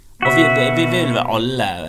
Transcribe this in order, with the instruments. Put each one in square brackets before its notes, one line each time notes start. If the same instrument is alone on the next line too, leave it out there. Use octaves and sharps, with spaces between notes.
[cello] B2 [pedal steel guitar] F#4 E5